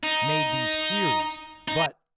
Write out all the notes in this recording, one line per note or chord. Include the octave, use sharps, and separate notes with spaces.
D#4
D#4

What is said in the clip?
made these queries. But